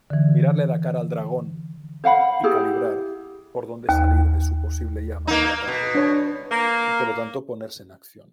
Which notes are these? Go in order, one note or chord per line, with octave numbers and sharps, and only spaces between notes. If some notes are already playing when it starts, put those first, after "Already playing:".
D3 E3
C5 F5 F#5 B5
E4 G4 G#4
D#2
A#3 D#4
B2
D4 C#5
A#3